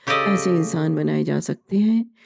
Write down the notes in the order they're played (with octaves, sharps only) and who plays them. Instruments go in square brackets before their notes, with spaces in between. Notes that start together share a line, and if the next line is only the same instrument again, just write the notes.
[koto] C#3 G4 A4 D5 D#5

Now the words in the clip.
ایسے انسان بنائے جا سکتے ہیں،